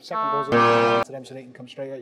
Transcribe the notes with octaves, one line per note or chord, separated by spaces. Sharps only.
A3
A#2 G3